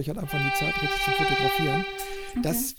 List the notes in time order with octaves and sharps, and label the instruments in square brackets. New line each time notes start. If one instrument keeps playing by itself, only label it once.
[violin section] G4 G5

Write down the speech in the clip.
ich hatte einfach nie Zeit, richtig zu fotografieren. Okay. Das